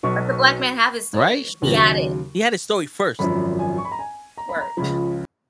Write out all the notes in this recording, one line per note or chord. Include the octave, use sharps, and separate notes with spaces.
B1 B2 F#3 C#6
C#6
D#2 C#3 F#3
G#1 F#2 F3 B5
G#5
C#6
B5
A#5
G#5
A#5
B5
A#5
C#2 C#3 F3 B5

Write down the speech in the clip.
Let the black man have his story. Right? He had it. He had his story first. Word.